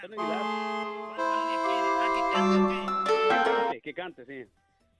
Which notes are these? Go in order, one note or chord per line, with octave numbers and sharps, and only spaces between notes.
A3 G#4 C6
E4 C5
G4 F5
G3 F#4 A5 D6 E6
E6
D4 A4
A#3 C4 G5
F4 A#4 D5